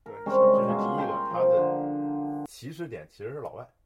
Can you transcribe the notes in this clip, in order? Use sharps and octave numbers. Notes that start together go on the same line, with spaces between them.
A#4
G3 G#3 C4 C#4
B2 A#3 F4 G#4
G5 A#5 C6
F3
D3